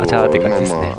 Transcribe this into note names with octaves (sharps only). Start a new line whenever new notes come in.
C5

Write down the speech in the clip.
あちゃーって感じですね。